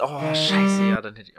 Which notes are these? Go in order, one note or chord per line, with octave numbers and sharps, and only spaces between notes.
D#3
G3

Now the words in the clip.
Oh, scheiße, ja, dann hätte ich.